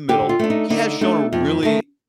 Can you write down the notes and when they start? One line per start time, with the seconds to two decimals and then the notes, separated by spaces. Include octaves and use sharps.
0.09 D3 G4
0.29 F4
0.39 A3 D4
0.50 D#4
0.70 D3 D#4
1.01 A3 D4
1.33 F2
1.63 D#3 A3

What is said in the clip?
middle. He has shown a really,